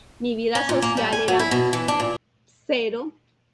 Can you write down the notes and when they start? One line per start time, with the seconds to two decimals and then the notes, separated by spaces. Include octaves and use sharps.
0.55 C#4
0.69 A#2
0.82 A#3
0.97 G3
1.13 G#5
1.28 F#3
1.39 E4
1.51 B2
1.73 E3
1.88 D4
2.00 A#2